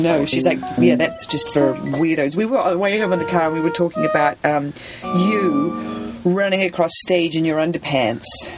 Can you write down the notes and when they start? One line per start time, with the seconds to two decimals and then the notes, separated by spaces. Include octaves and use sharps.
0.09 D#4
0.33 C3
0.63 F#4
0.78 B2
1.04 E5
1.29 A#4
1.61 D#4
1.86 B6
2.99 A#4
3.40 A#4
3.95 D#5
5.04 G#2 F#3 G#3 A#3 D6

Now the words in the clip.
No, she's like, yeah, that's just for weirdos. We were on the way home in the car and we were talking about um, you running across stage in your underpants